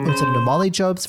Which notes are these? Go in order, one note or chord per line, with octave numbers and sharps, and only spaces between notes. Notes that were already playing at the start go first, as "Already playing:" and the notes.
Already playing: C#3
C5